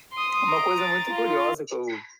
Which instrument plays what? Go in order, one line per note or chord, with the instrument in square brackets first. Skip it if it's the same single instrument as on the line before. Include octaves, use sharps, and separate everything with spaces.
[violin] C6 D#6
A#5 D7
A6
F4